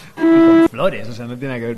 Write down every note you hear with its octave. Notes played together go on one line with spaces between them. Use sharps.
E4